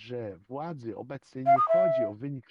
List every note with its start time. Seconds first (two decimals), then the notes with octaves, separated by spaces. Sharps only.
1.46 F5
1.57 D#6
1.69 E5